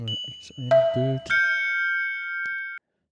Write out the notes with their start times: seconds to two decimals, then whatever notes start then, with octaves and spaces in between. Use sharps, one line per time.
0.08 F#7
0.71 E5
1.30 F6 G6 C#7